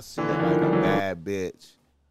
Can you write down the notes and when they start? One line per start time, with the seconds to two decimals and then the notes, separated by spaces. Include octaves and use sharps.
0.18 D3 E3
0.29 D3 E3
0.40 D#3 F3
0.62 F3 G3
0.72 E3 F#3
0.84 D3 E3